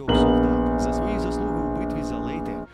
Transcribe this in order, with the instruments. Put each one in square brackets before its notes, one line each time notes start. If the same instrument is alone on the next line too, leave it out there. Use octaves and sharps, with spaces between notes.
[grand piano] A#1 B3 A#4 F#7